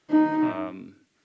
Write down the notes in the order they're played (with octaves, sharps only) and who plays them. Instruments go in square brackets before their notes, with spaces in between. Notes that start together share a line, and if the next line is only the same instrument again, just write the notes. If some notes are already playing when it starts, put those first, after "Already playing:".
[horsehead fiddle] D#4